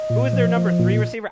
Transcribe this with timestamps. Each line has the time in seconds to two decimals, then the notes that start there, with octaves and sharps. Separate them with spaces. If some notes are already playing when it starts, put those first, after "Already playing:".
Already playing: D#5
0.10 A#2
0.33 F3
0.57 F3
0.80 A#2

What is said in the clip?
Who is their number three receiver?